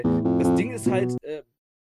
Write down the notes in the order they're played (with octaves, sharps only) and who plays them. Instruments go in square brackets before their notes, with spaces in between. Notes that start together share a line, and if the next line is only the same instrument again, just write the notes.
[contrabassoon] E2 [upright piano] A2
[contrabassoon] F2
F2
[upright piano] B2